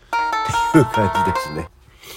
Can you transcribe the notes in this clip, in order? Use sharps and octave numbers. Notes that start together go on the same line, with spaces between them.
A#4
D#3
A4
D#3
A#4
A3 A4
A#4
A3
A#4
C3
C5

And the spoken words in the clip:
ていう感じですね。